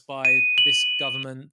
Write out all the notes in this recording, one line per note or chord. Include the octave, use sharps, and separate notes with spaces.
D#7
F#7